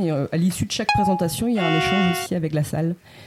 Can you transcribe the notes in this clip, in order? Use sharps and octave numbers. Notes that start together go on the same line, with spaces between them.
G#5
F#4 F5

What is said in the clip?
Et à l'issue de chaque présentation, il y a un échange aussi avec la salle